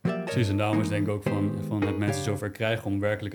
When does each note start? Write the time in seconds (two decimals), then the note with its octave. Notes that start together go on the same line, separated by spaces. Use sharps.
0.05 F3 F#3 A#3 G4 D5 E5
0.27 A#4 C#5 D#5 A5
0.73 E3 G#3 A#3 D#4
1.26 D#3 G#3 B3 G4 B4 C5
1.82 D#4 F#4 G#4 A#4 B4
2.07 C#3 D4 G4 C#5 F5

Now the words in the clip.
Precies, en daarom is denk ik ook van, van het mensen zover krijgen om werkelijk